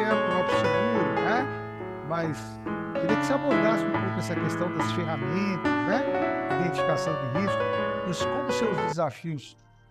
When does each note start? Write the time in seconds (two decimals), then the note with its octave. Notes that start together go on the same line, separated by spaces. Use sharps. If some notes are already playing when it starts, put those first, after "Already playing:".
Already playing: B2 A4
0.11 G#3 C#5
0.31 C#5
0.49 B4
0.52 A2 C#5
0.64 B4
0.74 C#5
0.95 E3 G#3 A4
1.17 G#4
1.38 A2
1.80 F#3
2.24 A2
2.66 E3 G#3
2.95 C#4
3.09 C#3 D4
3.51 E3 G#3 E4
3.94 A2
4.36 E3 G#3
4.80 A2
5.22 F#3
5.64 B2 D4
5.92 C#4
6.07 F#3
6.14 F#4
6.22 E4
6.50 C#3 F#4
6.78 C#5
6.92 F#3
7.07 D5
7.35 A2 D5
7.47 C#5
7.60 B4
7.73 C#5
7.78 G#3
8.20 B2 C#5
8.49 B4
8.63 G#3
8.78 A4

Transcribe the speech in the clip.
é o próprio seguro, né? Mas queria que você abordasse um pouco essa questão das ferramentas, né? Identificação de riscos. Como seus desafios